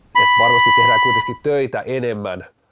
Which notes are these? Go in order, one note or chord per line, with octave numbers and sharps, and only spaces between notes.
B5